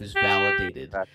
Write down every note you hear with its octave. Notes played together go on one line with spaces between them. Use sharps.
G4